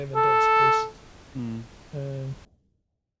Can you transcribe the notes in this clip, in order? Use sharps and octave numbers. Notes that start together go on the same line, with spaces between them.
A4